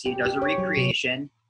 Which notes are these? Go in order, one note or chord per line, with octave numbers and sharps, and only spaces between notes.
G4
G4
C#5
F#3
C3